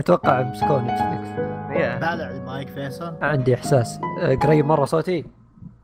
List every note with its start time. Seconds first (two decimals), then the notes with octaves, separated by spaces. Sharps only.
0.23 G#2 F#5
0.61 G#2 G#5
0.88 F#5
0.99 G#2 G#5
1.37 G#1 B4
1.75 F#2 C#5
2.14 F#2
2.51 B3
2.88 B3
3.26 G#1 D#5
3.64 G#1 F5
4.03 F3 B5
4.41 A#3 G#5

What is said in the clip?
أتوقع مسكوه Netflix yeah. بالع المايك فيصل. عندي إحساس. آه، قريب مرة صوتي.